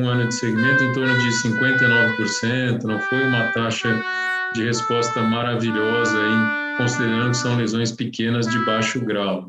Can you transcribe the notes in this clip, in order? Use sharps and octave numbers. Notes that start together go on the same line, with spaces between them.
B4
C5
B4
B4
G4
F#4
A4
D4
E4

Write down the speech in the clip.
um ano de segmento, em torno de 59%, não foi uma taxa de resposta maravilhosa, considerando que são lesões pequenas de baixo grau,